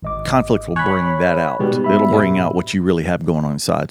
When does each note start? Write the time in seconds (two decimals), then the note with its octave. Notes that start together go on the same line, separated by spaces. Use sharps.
0.02 G#1 D#5 D6
0.76 C#5 G#5 B5 F#6
1.59 G#2 B2 G3
1.84 E5 B5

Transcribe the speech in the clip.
conflict will bring that out. It'll Yeah. bring out what you really have going on inside.